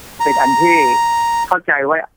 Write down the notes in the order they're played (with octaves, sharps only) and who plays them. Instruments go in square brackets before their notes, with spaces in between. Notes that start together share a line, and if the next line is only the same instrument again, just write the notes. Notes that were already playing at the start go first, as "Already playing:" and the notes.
[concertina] A#5